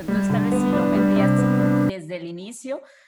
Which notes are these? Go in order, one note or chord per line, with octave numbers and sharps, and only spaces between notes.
G3
D3
B3
D4
G3
C3
B3
D4